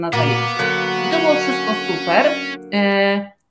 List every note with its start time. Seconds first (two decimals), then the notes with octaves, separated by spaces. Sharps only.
0.13 A#2 A#3 B3 F#4
0.59 D3 F#3 A#3 F#4 F#5
1.12 C#4